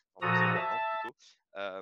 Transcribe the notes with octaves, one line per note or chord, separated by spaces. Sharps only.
A#2 F3 F#4 A4 A#5 D#6
E5 A5